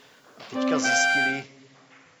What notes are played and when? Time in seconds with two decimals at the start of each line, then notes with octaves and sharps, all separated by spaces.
0.53 C4 D5
0.85 F5 G5